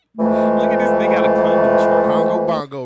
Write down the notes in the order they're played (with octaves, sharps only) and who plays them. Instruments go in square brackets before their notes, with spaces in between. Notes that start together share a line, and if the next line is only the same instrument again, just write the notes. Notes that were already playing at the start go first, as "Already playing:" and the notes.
[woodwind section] F2 E3 G#3 A3